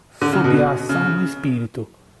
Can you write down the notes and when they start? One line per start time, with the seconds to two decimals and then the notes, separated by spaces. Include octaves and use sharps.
0.22 D3
0.33 C#3
0.44 B2
0.89 C#3